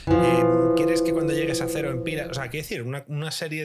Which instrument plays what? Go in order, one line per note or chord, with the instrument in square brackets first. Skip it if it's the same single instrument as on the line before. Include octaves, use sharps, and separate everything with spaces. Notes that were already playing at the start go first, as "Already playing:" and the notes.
[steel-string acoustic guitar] E3 F3